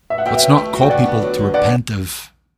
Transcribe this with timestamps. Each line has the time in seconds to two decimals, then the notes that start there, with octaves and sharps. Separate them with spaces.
0.10 E5
0.18 F#5
0.26 B2 E5 G5
0.42 C#4
0.58 A3
0.74 F#4
0.83 G5
0.90 D3 D5 F#5
1.06 B3
1.23 F#3
1.38 D3
1.54 D3 D5 F#5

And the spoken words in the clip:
Let's not call people to repent of